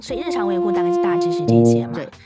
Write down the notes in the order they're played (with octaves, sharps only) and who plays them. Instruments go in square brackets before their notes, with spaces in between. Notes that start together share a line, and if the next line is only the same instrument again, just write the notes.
[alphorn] F4
[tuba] A#2